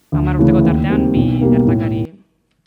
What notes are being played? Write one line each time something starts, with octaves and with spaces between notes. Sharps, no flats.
D2
C#3 E3 A3
D#2
D#3 G3 C4
B1
B2 G3 A#3
A2